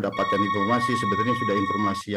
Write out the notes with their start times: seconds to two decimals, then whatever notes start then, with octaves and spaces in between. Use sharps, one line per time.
0.12 C#6 A#6